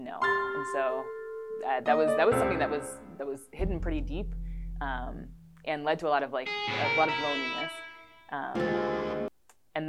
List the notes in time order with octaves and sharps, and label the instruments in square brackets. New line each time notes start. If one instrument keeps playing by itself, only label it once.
[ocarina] G4 [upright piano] C6 F6 A6
[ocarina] A4
[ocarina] A#3 [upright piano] D#5
[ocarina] A4 [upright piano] D5
[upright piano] C#2 C4 E6
[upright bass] F1 E3
[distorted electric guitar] G#4
A2 B3
A#4
E4
[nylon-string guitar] D2 [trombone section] G#3 [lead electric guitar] A#3 G4 [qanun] F4 A4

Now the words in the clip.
no. And so uh, that was that was something that was that was hidden pretty deep, um, and led to a lot of like a lot of loneliness. Um, and